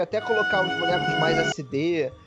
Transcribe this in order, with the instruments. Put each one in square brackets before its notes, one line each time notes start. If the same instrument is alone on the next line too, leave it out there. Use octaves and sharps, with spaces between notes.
[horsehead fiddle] F#5
[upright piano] C#3 E3
D3 F#3
A3
E3 G#3
F#3 A3